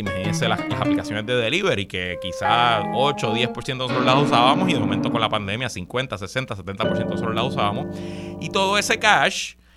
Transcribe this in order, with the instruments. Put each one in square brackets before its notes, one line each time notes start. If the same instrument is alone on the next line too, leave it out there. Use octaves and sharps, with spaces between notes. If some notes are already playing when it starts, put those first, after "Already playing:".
[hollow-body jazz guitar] C#5
E3
F3
D#4
C3
D4
[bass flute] C5
[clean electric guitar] E3 G4 [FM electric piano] G#5
[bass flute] G#3
[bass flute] A3 [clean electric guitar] A#3
[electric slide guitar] B2 D3 A#3 C4 C#4
[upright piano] G1 F2 C#5 D5 F#6 F#7